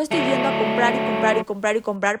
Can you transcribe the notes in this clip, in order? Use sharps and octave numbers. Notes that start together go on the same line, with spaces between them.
F#3 A3